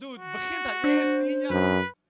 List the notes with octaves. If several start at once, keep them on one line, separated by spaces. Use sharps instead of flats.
F#4
D4 C5
F#2 B4